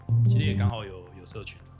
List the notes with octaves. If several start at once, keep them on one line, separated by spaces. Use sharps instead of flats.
A#2
G3
G2